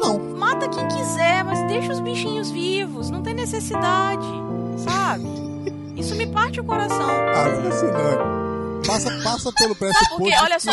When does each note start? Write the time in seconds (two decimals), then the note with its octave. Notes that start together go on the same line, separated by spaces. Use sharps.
0.03 D3 G3 A#3 D4 F4 A4
0.52 E4 G4
0.78 A2 E3 A3 D4 E4
1.52 A#2 F3 A#3 F4
2.26 D3 A3 D4
3.00 F2 C3 E3 A#3 D4
3.74 A#2 A3 E4 G4
4.49 A#2 F3 A#3
5.23 G2 D3 G3 D4
5.97 F2 E3 A#3 E4
6.71 A#2 G3 D4 F4 A4
6.90 G4 A#4
7.08 D5 F5
7.27 D5 F5
7.45 A#2 A3 C4 E4 C5 E5
7.70 A#4 D5
7.95 A4 C5
8.12 C5
8.19 F2 D3 F3 A3 E4 G4 A#4
8.95 C3 G3 D4